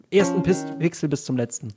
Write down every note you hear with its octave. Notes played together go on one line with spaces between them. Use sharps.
F3 C#4
D#3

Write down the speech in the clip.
ersten Pixel bis zum letzten.